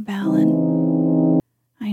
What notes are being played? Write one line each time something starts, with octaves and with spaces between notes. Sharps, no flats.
C#3 E3 C4 D#4